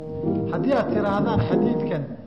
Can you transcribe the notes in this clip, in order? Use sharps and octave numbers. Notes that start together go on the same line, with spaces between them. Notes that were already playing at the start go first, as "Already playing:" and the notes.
Already playing: D#3
E3 G3 A#3
G3 C4 F4
A#2 E3 F3 A#3 D4 F#4
G2 D3 D#3 F#3 A3 C#4
F3 G#3 B3 D4 F#4